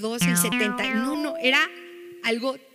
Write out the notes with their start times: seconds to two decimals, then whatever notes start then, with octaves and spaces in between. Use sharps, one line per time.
0.21 F3
0.52 B3
0.84 C4
1.14 E4
1.44 F4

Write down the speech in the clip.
12 y 70. No, no, era algo